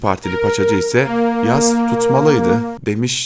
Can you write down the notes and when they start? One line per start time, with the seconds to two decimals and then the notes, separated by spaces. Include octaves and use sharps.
0.23 A#4
1.03 A#3